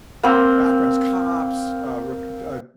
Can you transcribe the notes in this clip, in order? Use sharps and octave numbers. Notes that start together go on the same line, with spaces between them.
A#3 C4